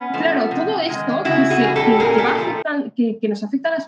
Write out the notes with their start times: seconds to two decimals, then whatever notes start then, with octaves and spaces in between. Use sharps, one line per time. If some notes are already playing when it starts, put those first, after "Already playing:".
Already playing: B3 C#4
0.14 F3 A3
0.51 C3
0.88 D#3 G#3
1.25 C#3 E4 F#4
1.50 F#4 G#4
1.63 E3 G3 G#4
1.76 G4 A4
2.00 A#2 G#4 A#4
2.18 G4 A4
2.38 F3 A3